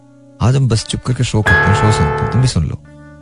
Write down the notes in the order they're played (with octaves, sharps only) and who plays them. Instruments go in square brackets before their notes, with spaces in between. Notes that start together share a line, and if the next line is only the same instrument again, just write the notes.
[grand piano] D1 G#6 [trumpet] A4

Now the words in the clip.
आज हम बस चुप करके शो करते हैं शो सुनते हैं। तुम भी सुन लो।